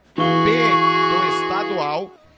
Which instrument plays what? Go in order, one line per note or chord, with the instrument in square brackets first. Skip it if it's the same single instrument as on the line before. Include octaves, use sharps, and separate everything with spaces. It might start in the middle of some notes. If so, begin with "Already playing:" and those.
[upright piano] E3 F5 G7 [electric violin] F#4 G#4 [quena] C#6